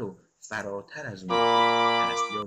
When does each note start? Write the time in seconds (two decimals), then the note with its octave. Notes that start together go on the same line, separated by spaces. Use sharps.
1.30 A#2 B5 D6